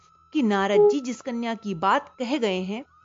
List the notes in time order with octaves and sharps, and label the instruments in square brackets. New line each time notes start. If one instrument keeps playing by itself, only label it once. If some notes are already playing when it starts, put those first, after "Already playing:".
[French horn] G#4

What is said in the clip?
कि नारद जी जिस कन्या की बात कह गए हैं,